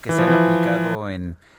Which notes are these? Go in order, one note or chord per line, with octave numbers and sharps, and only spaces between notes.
E3
F3
E3